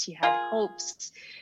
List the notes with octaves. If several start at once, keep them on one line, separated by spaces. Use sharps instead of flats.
A#3 F4 G#4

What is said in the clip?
She had hopes